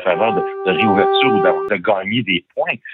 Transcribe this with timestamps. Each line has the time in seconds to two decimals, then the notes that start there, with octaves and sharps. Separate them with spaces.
0.12 G4
0.68 G4